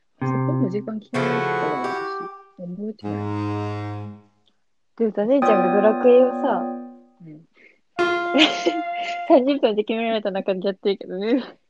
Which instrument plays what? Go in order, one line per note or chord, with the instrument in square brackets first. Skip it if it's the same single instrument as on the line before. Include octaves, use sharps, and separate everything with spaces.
[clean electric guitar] C3
[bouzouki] C#3 F3 A3 [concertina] E4 F#4 F#5
[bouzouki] G4
[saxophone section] G#2
[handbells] B3 F4 C#5 D5 G5 D#6
[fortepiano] F4 [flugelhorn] F5